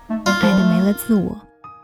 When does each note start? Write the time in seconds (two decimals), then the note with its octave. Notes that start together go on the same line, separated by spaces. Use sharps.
0.10 A3
0.26 G3 F4
0.42 F3
0.51 G3
0.58 A3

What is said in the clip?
爱的没了自我。